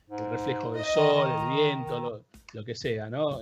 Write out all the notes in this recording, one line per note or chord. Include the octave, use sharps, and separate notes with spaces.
G#2
D#5
D#3
D#3
D#3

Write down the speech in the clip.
reflejo del sol, el viento, lo, lo que sea, ¿no?